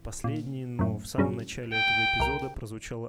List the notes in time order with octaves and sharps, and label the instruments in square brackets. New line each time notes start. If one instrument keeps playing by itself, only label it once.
[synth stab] A#2
F#2 A2
G2 C#3 F#3
[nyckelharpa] G5
[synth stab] C2 A#4